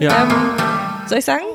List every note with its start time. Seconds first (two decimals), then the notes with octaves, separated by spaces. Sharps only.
0.09 A3 B3
0.30 G#3 A#3
0.58 G3 A3